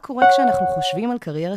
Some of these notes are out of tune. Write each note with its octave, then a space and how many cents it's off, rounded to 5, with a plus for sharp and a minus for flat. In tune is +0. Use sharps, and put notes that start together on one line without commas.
C#5 -15 F#5 -5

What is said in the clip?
קורה כשאנחנו חושבים על קריירה